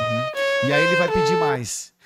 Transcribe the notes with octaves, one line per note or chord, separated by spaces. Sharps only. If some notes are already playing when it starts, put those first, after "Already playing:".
Already playing: D#5
C#5
C5
A4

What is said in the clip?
Uhum. E aí ele vai pedir mais.